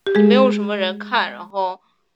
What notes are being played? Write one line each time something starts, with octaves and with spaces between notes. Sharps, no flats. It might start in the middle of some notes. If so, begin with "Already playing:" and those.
G4
G#3 G#4